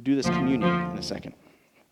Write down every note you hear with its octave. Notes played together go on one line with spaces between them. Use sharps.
D#2 D3 F3 A3
F3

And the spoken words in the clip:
do this communion in a second.